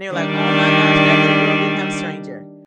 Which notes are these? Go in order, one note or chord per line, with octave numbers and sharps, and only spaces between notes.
D#3 G3 D4